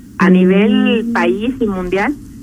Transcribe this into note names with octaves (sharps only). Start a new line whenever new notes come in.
F#3
G#3
A#3